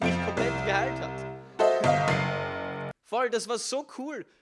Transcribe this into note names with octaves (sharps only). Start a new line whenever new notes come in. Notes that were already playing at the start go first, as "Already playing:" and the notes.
F2 F3 D7
C2
F#4 A4 C5 D#5 E5
G1 D#5 F5
F#1 C7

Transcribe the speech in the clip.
mich komplett geheilt hat. Voll, das war so cool.